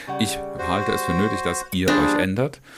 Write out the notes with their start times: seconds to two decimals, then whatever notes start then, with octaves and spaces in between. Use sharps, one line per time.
0.07 C#3 G3 F#5
0.58 F#4 C5
1.88 F3 G3 A#3 D4 G#4 C5